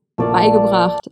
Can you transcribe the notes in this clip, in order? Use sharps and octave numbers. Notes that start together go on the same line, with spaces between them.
A#1 A3 A#3 D5 F5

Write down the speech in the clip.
beigebracht.